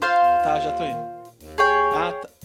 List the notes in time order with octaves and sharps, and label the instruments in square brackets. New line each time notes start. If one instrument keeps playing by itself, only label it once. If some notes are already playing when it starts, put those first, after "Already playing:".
[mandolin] F4 C5 F5
G#4 C#5 G5